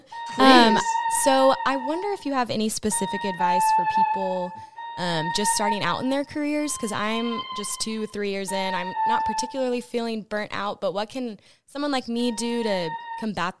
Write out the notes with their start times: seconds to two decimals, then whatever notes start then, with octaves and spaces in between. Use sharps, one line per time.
0.14 A#5
2.92 A#5
3.39 A5
4.78 A#5
6.63 C6
8.49 A#5
8.95 A5
12.20 A#5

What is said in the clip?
um, so I wonder if you have any specific advice for people um, just starting out in their careers because I'm just two, three years in. I'm not particularly feeling burnt out, but what can someone like me do to combat